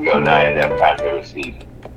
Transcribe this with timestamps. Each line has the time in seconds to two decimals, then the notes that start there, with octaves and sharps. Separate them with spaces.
0.06 B4
0.13 D2 D3 A3 A4
0.32 B4
0.41 D5
0.64 D5
0.70 B4
0.98 D5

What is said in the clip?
we are now in that primary season.